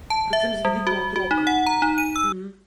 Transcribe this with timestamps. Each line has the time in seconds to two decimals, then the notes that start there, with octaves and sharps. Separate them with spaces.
0.10 A5
0.33 E5
0.65 G3
0.87 F#4
1.16 F#4
1.31 D#4
1.47 F#5
1.67 A#5
1.82 D#4
1.98 D#7
2.16 E6